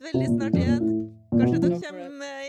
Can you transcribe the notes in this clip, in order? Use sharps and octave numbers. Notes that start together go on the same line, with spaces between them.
C3
A#2
A2
F2
A#2
A2
A#2
B2
E3
F3